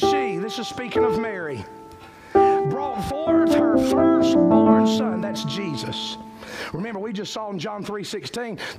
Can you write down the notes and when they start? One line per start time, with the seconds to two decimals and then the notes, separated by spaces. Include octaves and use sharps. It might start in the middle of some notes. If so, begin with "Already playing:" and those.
0.02 G4
0.95 A4
2.35 G4
3.27 E4
3.50 D4
3.74 C4
3.90 G4
3.97 E4
4.20 E4
4.35 D4
4.51 A3
4.66 A3